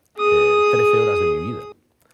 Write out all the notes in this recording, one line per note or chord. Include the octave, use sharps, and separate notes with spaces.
G#4 D#6